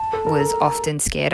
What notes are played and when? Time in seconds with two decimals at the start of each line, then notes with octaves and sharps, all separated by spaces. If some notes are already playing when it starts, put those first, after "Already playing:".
Already playing: A5
0.13 A4
0.26 A#4
0.39 A4 A#5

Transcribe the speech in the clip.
was often scared.